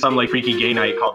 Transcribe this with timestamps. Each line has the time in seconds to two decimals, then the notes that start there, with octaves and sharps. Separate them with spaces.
0.10 G#4
0.27 F#4
0.42 F#4
0.51 F4
0.61 F#4
0.73 A#4